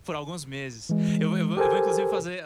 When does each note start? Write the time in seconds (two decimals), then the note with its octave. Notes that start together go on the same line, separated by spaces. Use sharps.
0.89 E3 G#3
1.57 G4 A4 A#4 C5 G#5